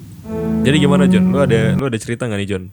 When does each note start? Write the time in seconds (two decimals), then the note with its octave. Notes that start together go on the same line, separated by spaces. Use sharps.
0.25 E2 C#3 A3
0.74 F#3
1.23 F#2 C#3